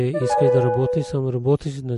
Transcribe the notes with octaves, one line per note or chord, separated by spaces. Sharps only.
D5
B4
G#5
B4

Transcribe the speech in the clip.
искаш да работиш, само работиш